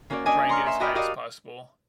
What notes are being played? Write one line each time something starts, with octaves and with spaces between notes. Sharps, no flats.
A#3 C#4 F#4 A#4 D5
C#4 D4 D5 D#5 G#5
A#5 C6 C#6 F6
E5 C6 E6
F#4 D5 D#5 G5 B5 F6
F#4 G4 A#4 D5 D#5 F5